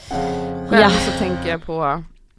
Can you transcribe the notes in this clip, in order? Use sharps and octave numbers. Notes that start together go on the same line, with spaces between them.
F2 C#3 F3 F#5
F2 C#3 F3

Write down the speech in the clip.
Själv Ja. så tänker jag på,